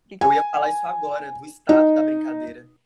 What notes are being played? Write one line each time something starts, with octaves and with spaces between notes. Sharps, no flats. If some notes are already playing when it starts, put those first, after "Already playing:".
G#5
D#4